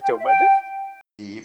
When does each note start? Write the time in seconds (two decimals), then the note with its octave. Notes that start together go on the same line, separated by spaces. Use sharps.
0.04 G5
0.11 F4
0.19 E5
0.26 G5